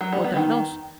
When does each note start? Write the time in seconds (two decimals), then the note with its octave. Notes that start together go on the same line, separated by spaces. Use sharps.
0.01 F#3
0.12 G3
0.24 B3
0.36 D#3